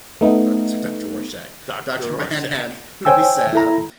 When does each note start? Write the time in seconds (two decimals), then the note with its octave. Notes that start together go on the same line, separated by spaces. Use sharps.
0.21 A3 B3 D#4
3.05 C5 C#5 G5 G#5 E6
3.53 E4 A4 A#5